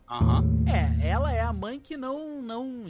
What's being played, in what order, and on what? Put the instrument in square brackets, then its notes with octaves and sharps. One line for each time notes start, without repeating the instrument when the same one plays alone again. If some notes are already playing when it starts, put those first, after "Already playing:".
[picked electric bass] D#2 A2